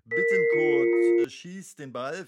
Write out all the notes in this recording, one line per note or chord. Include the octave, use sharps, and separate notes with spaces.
A#4 B6
A#4 C7
F4 C#7
F4
F4